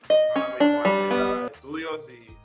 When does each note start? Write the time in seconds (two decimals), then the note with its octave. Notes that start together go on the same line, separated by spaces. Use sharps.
0.10 D#5
0.36 C#4
0.60 D4
0.85 G3
1.11 B3